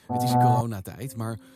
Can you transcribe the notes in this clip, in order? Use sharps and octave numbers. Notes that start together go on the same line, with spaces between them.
B2
B2